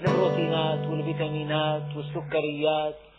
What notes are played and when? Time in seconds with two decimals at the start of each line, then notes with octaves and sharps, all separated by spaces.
0.06 D3 G3 A3 B3 D4